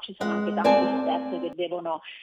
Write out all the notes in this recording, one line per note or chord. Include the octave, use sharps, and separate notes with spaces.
G#3 F#5
C4 D5 F5 G#5 A5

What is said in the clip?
ci sono anche tanti step che devono,